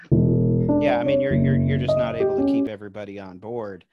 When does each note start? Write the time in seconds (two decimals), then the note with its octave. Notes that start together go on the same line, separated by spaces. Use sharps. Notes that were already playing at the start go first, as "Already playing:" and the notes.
0.12 E1
0.69 D4
1.06 C#5
1.31 F#1
1.88 D#5
2.20 G4
2.38 C#4